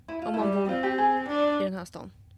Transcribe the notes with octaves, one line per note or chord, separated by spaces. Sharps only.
E4
F4
E4
G3
C4 F4
G4
G#4
D4